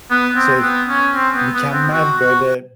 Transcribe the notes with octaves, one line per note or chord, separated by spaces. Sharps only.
B3
C4
B3
C#4
C4
B3
B3
C4
F#4
F#4